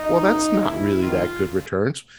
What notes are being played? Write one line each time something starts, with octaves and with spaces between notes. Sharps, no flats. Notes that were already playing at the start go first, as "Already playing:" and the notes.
Already playing: D#4
C#2 B2 F#3 A3
D#2 C#3 E3 G#3 E4
A#1 G#2 D#3 F4